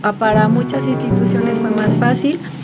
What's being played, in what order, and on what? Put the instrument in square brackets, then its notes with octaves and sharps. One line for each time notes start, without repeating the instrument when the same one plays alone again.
[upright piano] C3
[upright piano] B2 [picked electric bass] D3 F3 A#3
[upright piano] B2
C#3
D#3
[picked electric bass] A#2 F#3 B3 [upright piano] G3
[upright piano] G3
A#3
A3
G#3
[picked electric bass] C3 E3 A3 D4 [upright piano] F#3